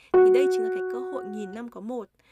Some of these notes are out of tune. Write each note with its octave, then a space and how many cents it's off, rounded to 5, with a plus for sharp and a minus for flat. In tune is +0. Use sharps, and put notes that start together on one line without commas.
F#4 +0